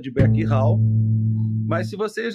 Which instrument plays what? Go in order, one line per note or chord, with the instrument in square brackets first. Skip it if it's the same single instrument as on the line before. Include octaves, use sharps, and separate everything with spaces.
[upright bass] A#1 A2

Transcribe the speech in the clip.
de backhaul, mas se vocês